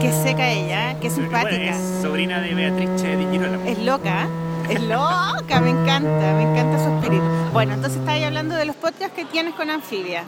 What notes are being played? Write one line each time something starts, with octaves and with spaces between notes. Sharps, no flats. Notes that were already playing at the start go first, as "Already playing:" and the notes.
Already playing: D#3
E3
F#3
F#3
E3
E3
D#3
E3
C3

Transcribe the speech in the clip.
Qué seca ella, ¿eh? qué Bueno, simpática. es sobrina de Beatrice Di Girolamo. Es loca, ¿eh? es loca, me encanta, me encanta su espíritu. Bueno, entonces estabas hablando de los podcasts que tienes con Anfibia.